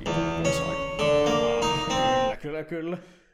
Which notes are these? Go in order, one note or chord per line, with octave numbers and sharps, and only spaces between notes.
E2
C#4
D3
A#3
D#4
C4